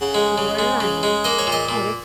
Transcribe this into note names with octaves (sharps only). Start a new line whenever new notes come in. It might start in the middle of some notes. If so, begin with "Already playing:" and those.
Already playing: C#3 F#5
G#3
C#3
G#3
C#3
G#3
A#3 D#5
C#5
A#2
D#5
A#2